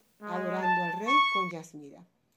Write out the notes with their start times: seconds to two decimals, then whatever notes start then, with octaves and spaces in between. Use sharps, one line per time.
0.22 G#3
0.61 A5
1.07 C#6